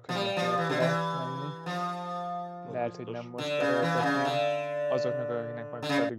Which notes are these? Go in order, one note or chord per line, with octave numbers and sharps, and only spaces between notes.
F3
G3
F3
E3
D3
E3
F3
D3
C#3
E3
A#2
C#3
D3
D3
C#3